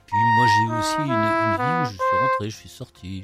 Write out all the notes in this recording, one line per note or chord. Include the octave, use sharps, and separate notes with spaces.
A#5
D#4
E4
B3
C5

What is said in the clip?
Puis moi, j'ai eu aussi une, une vie où je suis rentré, je suis sorti,